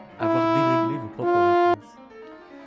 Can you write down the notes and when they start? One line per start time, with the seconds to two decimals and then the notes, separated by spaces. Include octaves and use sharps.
0.22 E4
1.23 F4